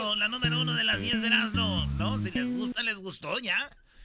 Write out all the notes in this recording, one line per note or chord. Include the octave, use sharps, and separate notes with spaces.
D#3
G2
A3
F#2
C#2
G#2
B3